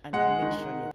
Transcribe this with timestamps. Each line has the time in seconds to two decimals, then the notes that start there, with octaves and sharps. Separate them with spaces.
0.13 G#3 F#5
0.42 D#3